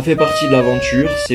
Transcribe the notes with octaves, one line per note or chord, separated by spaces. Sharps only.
D#5
C#5
D5